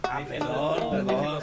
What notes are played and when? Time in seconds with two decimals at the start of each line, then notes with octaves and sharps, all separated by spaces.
0.04 F#4
0.41 D4
0.78 E3 A#3
0.92 G3
1.09 E3 G4 B4